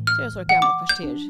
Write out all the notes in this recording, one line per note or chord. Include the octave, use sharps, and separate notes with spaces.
F6
F#5
D6
G6